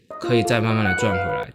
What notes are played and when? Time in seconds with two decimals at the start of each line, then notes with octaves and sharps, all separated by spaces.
0.11 D#5
0.24 F4
0.45 A4
0.70 D#5
0.85 F#5
0.99 B4
1.11 F5
1.27 B4